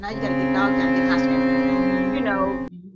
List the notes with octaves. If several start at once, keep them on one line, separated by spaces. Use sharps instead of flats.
C#3 C4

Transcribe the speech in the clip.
Now you got to get a dog, you got to get a house, you got to get a. Mm-hmm. You know, mm-hmm.